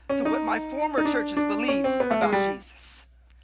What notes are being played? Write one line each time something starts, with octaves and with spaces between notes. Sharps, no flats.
C#4
D#4
D#4
D4
D4
C#4
C4
B3
A3
G#3
G3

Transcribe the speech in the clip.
to what my former churches believed about Jesus.